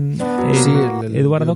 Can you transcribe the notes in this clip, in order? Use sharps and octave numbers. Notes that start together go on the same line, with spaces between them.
B3 D4
F#3
A#3
F#4